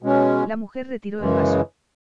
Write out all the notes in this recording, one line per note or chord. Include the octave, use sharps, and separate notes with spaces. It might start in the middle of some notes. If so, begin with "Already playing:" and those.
B2 G#3 C#4
F#2 C#3 E3 G#3